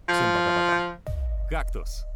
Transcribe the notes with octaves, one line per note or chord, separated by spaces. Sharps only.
F3